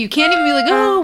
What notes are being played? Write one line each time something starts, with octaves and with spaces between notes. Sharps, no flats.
F5
C4